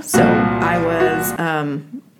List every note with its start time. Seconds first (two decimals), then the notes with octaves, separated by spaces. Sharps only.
0.14 C2 A#2 F3 F#4
1.00 F#4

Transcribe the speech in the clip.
So I was um,